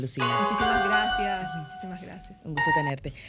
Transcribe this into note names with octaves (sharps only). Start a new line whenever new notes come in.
G#4 B4 C#5 C6
G4 F5 F#5 G6
F#5
A#5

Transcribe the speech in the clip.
Lucina. Muchísimas gracias, muchísimas gracias. Un gusto tenerte.